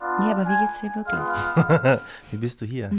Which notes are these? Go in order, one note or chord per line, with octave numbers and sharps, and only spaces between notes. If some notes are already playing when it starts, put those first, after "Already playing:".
Already playing: B3 D4 F4
G#5
G#3 B3 F4 F5
F5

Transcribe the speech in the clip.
Ja, aber wie geht's dir wirklich? Wie bist du hier?